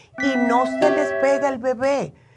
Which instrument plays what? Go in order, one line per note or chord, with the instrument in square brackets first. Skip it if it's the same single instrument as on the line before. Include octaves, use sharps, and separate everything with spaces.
[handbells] C4 B6 [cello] E5
[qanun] G4 [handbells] C#5